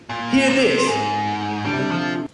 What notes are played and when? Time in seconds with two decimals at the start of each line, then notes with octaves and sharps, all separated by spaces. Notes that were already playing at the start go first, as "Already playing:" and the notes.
0.09 A#2
0.48 C3
0.87 G#2
1.65 D3 G3
1.73 C3
1.79 D3
1.91 F3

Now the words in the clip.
hear this.